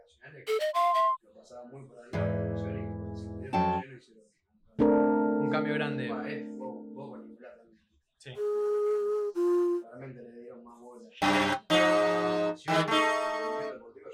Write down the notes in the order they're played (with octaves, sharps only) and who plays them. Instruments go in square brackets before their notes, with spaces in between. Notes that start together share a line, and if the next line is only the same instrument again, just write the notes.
[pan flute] A4
D#5
[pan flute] F5 [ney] C6
[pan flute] E5
[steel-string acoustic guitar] E2 G#2 E3
F2 F#3 C#4 G5 A5
[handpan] A3 C4 D4 A4 A#4
[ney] G#4
F4
[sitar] F#2 C3
G#2 F3 D#4
D#3 E3 G#3
A3 D#4